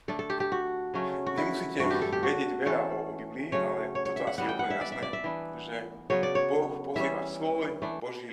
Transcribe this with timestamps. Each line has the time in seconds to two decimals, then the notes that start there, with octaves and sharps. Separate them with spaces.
0.08 D3 A3 D4 A4
0.19 A4
0.30 G4
0.40 G4
0.52 F#4
0.94 C#3 F#3 A3 C#4
1.26 F#4
1.37 E4
1.80 G2 E3 A3 F#4
1.90 G4
2.02 A4
2.12 G4
2.23 F#4
2.65 E3 A3 C#4 A4
3.52 C#3 F#3 A3 C#4 C#5
3.95 C#5
4.06 C#5
4.16 E5
4.27 F#5
4.38 E3 G3 B3 F#5
4.49 G5
4.59 F#5
4.70 E5
4.81 D5
4.92 E5
5.02 D5
5.13 E5
5.24 E3 B3 D4
6.10 C#3 F#3 B3 C#5
6.23 D5
6.35 C#5
6.96 E3 G3 C#4 E5
7.82 E3 A3 D4